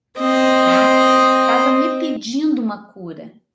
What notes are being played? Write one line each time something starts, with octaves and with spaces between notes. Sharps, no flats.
C4 D#5